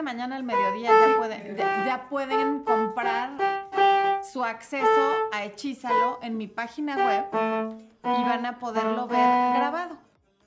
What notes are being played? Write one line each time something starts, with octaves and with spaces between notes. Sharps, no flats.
B4
A4
G4
A4
A4
G4
G4
G4
A4
B4
G4
A3
B3
A3
B3